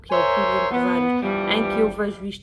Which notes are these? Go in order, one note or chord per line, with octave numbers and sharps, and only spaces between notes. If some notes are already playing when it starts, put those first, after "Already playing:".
A#4 C5 C#5 E5 G#5 C6
B3
G2 E3 F3 G3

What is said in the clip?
que é o Clube de Empresários em que eu vejo isto